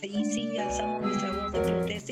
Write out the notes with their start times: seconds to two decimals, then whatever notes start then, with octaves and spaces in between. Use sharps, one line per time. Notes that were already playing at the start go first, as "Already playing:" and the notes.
0.15 G#3 A3 D4 D5
0.58 B2 G#5
1.02 G3 G#3 B3 G4 G#4 E6
1.54 F2 F#3 A#4